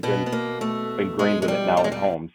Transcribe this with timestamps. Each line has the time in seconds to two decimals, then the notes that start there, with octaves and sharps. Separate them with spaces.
0.03 B2 B3
0.26 B3
0.32 A#3
0.61 A3
1.19 G#3
1.42 G#3
1.48 G3
1.77 G3
1.84 G#3
1.92 G3